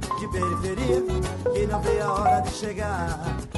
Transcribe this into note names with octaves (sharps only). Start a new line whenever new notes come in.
C6
D6
F#4
B4
G#5
A#4
C6
F#5